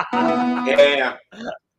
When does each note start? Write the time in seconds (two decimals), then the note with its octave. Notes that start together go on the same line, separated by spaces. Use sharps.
0.13 B3
0.20 E4
0.28 B3